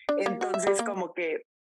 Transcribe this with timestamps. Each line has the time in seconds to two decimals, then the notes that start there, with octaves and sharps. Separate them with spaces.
0.09 D4
0.26 A#3
0.41 F#4
0.54 E5
0.67 G3
0.79 A#3